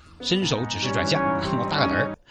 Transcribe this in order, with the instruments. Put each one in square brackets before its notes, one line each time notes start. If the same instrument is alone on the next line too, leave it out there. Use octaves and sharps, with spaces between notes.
[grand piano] B3
G#2
[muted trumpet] D#4
[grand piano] G#2
[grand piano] G3 [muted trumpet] C#4
[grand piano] E3
[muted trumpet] C#4
[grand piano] G#2
[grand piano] G3 [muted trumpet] C4
[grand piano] D#4
[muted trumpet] C#4
[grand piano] D#4